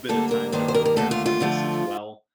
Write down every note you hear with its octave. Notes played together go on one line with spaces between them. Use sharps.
D2 D3 G3 A#3 A4
A#4
G2 D#3 G3 A#3 C5
C5
A#4
A#4
D#2 D3 A3 A4
F4
F4
F2 D3 F3 A3